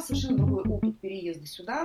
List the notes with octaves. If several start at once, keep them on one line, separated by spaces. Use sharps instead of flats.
F#1 C#4
C4
F#2 C#3
C4
F#1 A3
A3